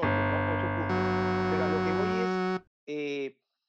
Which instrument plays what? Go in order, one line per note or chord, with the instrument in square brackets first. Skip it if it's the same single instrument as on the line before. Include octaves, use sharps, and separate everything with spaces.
[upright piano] G1
[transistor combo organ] F#3